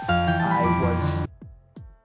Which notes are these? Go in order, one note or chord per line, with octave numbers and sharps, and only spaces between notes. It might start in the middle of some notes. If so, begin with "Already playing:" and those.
Already playing: G5 A5
F2 F5
E3 G5
A5
G3
B5
F2 D6
F2
D3